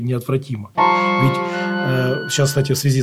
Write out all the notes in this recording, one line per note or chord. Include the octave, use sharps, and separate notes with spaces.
F3 G3 A5 A#5 C6 C#6
F#6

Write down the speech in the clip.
неотвратимо. Ведь э, сейчас, кстати, в связи